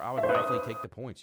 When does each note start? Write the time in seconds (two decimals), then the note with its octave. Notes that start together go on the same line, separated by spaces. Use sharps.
0.18 E5
0.23 C5
0.29 B4
0.35 D#6